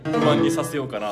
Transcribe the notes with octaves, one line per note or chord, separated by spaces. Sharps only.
D#3
A#3
C3
A2
E3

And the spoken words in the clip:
不安にさせようかな。